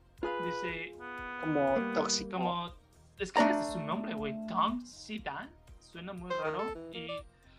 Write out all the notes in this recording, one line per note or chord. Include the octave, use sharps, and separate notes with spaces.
F4 G#4 B4 F5
B3
G3 A#3
A3 D4 D5 A#5
C5
D#3
A4
E3
A#3
D5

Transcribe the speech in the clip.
Dice, Como tóxico. como... Es que ese es su nombre, güey. Tong Si Dan. Suena muy raro y...